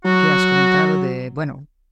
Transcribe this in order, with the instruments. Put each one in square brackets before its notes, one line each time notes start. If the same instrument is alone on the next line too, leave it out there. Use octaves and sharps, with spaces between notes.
[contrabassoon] F#3 [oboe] F#4